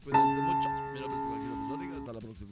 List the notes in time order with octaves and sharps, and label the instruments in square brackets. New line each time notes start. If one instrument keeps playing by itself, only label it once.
[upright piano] C#3 A5